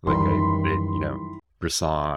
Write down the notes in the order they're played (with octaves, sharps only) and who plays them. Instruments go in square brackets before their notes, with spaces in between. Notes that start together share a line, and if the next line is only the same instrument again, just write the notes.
[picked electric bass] F#2 [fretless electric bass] D#3 E3 G3 [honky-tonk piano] B5 C6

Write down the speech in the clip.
Like, I, they, you know, Bresson,